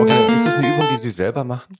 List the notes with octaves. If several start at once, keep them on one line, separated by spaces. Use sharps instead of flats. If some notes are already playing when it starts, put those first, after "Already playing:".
Already playing: A3
A4
A#3
F4
F4
A4